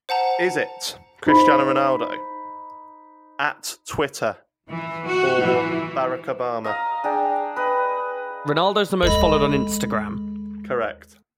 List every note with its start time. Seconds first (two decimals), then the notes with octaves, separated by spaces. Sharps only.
0.09 C5 F#5 A5 A#5
1.26 D#4 C5 B5
4.68 E3
5.05 F#4
5.41 E3
6.64 D#5 F5 A#5
7.04 D4 G#4 G5
7.56 B4 D#5
9.03 D#2 G#3 A4 D#5 B5